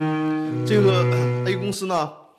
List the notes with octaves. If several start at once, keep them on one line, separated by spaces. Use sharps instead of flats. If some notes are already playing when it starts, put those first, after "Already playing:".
Already playing: D#3
B2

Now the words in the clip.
这个 A 公司呢，